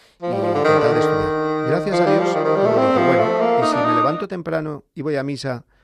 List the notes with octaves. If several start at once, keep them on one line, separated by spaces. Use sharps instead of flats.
F3
G3
F3
D3
D#3
D3
D#3
F3
G3
F3
D#3
D#3
G3
A3
C4
F3
A3
A#3
D#4
D4
D#4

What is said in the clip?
y con tal de estudiar. Gracias a Dios, luego dije, bueno, y si me levanto temprano y voy a misa,